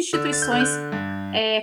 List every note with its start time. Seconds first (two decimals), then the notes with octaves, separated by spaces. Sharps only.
0.13 D3 E6
0.33 A6
0.42 G6
0.52 D3 F#6
0.60 G6
0.92 G2